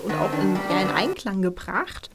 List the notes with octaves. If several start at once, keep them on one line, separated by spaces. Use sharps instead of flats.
D#3 B3
C4
D#3 D4
G3 G4
D4
D3 B3
C4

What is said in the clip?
und auch in, ja, in Einklang gebracht.